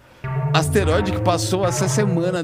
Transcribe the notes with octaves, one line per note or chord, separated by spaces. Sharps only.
C3
D3
F2
F2
G#2
A2
B2
B2
D3
C3
E3